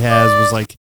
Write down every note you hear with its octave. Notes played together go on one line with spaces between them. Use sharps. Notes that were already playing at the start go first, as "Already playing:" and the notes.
D5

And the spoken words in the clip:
has was like